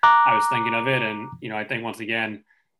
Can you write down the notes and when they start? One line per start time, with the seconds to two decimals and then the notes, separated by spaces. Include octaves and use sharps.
0.03 A#5 D6 F#6